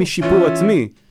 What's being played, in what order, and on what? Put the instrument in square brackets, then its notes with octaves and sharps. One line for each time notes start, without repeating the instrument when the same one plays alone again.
[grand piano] E3 [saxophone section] C#4 [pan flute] F4 [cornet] E5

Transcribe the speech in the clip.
משיפור עצמי,